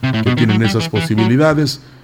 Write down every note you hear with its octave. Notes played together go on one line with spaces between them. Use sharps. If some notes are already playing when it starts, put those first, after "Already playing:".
C3
A2
B2
D#3
F#3
G3
E3
E3
F#3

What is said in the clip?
que tienen esas posibilidades.